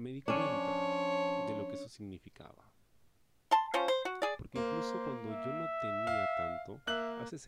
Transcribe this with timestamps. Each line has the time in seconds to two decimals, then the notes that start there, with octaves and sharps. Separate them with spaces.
0.28 F3 C#4 D4 C#5
3.51 A5 C6
3.74 F3 C#4 C5
3.88 C5
4.05 F#4
4.22 G#4 D5
4.56 A#3 C5
5.28 E5
6.07 F5
6.87 A#3 E5 F#6 F#7